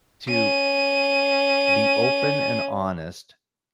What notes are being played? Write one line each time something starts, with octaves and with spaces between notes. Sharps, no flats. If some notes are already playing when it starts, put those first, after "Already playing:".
C#4 D#7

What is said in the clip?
to be open and honest